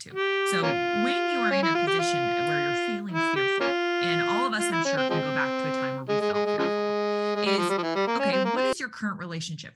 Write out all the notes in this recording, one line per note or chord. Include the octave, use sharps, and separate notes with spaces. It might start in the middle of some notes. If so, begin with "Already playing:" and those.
G4
A#3 C#4 F4
C#4
E4
F4
G4
F4
E4
G4
A#3 C#4 F4
F4
E4
C#4
C4
F3 G#3 C4
G#3
G#3
G#3
G#3
C#3 F3 G#3
G#3
G3
F3
G3
F3
E3
G3
A#3
C#4
C4
A#3
C4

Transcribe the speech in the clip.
to. So when you are in a position where you're feeling fearful and all of us i'm sure can go back to a time where we felt fearful is okay what is your current relationship?